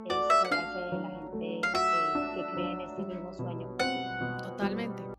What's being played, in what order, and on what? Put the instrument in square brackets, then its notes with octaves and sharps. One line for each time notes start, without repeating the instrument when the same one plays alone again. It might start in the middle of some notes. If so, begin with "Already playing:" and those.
Already playing: [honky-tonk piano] A3
[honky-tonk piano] F#4 [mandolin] D5
[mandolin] E5
F#5
[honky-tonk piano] D4 [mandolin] F5
[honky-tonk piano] F#3
A3
[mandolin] F5
[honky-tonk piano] F#4 [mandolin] E5
[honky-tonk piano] D4
F#3
G3
B2
[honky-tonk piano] C4 [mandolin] F#5
[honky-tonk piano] B2
G3